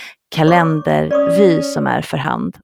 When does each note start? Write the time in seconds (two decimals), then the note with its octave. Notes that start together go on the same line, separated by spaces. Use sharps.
0.47 C#5 C#6 D6
1.11 C#4 D5 C#6 D#6